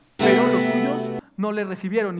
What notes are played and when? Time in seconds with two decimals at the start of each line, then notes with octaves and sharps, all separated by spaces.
0.19 C3 A3 B3 F#4